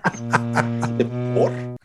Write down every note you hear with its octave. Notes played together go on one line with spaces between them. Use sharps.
A#2
B2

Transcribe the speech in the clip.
De, ¿Por?